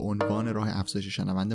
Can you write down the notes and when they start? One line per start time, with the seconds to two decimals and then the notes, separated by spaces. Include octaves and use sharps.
0.21 D#3 D5